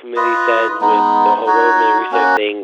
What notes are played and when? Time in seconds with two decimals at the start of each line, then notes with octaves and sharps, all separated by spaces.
0.16 F4 B4 D#5
0.81 G#3 B3 D#4
1.46 D#4 F#4 C#5
2.11 A#3 C#4 F#4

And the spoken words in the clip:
Millie said, with the whole Roman and Rusev thing,